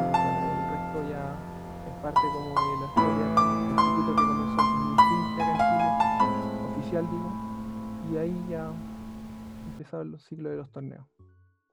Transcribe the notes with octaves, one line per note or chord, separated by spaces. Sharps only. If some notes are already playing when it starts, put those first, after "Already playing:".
Already playing: F1 F2 C3 F3 F5
A5
B5
C6
A1 A2 E3 B5
D6
C6
D6
C6
B5
G#5
G#5
F5
G#5
A5
A2 G#3 C4 B5